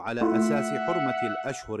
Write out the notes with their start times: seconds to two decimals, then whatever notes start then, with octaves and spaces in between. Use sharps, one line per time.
0.21 A3 E4 F4 E5 F#5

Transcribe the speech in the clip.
على أساس حرمة الأشهر